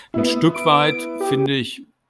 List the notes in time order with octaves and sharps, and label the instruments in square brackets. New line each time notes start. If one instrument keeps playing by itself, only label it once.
[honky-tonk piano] B3 E4
[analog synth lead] D7
G4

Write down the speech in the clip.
Ein Stück weit, finde ich,